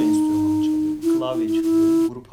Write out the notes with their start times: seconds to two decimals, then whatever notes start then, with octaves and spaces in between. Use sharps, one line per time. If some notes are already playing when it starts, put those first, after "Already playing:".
Already playing: D#4
1.03 E4
1.32 E4
1.47 E4
1.63 E4